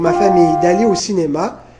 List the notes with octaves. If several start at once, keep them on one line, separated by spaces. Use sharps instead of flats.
F4
G4
A#5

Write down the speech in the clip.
ma famille d'aller au cinéma,